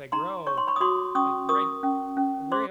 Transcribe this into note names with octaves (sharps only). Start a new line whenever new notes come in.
D#4 A#5 C6
C#5 C#6
C6
B5 C#6
D#6
F#4 C6 D6
C#4 C#6 D#6
A#4 C#6 D#6
C#4
C#4
C5 C6 D6